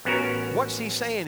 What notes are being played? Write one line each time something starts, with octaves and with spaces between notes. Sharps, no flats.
A1 B3 C#4 F#4 A#4